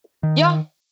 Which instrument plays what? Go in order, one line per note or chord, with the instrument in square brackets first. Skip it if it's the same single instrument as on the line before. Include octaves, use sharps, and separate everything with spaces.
[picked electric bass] D#3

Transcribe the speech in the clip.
ja.